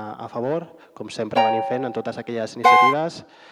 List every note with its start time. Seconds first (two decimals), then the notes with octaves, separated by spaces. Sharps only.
1.35 C#5 G5 A#5
2.64 B4 F#5 G#5 C6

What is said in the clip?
a favor, com sempre venim fent en totes aquelles iniciatives